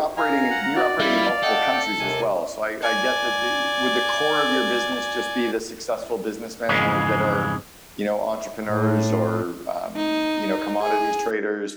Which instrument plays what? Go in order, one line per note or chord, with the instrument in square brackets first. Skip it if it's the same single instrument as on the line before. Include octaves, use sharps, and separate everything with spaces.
[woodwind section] F5 A#5 [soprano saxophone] G#5
[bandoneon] F#5
[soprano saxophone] F#4 [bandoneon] D5
[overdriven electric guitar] G3 [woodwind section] E4 [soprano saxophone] F5
[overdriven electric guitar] A4 [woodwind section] D#5 F#5 G5
[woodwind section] D#2 C3 [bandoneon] G#5
[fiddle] D5 G#5
[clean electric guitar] F2 G#2 C#3 E3 G#3
[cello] A2
[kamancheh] D#4
G#4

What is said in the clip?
operating in, you're operating in multiple countries as well. So I, I get that the, would the core of your business just be the successful businessmen that are you know entrepreneurs or um, you know commodities traders,